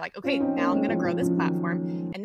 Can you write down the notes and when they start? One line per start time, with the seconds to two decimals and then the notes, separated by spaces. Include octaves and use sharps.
0.24 C#4 F4
0.40 C4 D#4
0.56 A#3 C#4
0.72 G#3 C4
0.88 F3
1.05 F3
1.22 F3
1.37 D#3 F#3